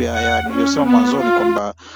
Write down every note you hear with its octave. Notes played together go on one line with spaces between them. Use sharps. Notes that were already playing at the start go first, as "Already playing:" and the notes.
F#5
C#4
B3
F4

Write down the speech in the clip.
ya, ya niliyosema mwanzoni kwamba